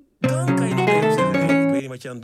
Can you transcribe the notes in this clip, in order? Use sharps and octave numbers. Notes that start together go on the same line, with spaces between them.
C3 C4
C#3 F#3 C#4
C3
F#4
G#3 G#4
D#3
A3 A4
F#2 C4 C5
C#4 C#5
E3
C#4 C#5